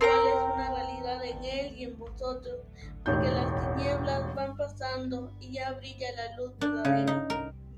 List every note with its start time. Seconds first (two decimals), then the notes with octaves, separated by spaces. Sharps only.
0.01 C4 A#4 G5 A#5
3.06 E1 A1 D#4 G6
6.61 D4
6.85 C#3
7.07 D#4
7.30 A#4